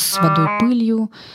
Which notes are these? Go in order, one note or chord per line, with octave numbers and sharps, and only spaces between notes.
G3
G#3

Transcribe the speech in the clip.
с водой пылью